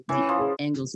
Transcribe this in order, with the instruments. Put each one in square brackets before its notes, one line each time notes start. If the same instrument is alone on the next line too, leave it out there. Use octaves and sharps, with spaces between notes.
[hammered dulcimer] E3 [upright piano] C#4
[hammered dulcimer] F3
[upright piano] G#4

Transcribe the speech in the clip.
the Angles